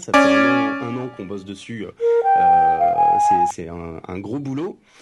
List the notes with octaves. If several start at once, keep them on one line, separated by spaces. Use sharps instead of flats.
C#4 D5 G#5 D6
A#4
G5
F5
G#5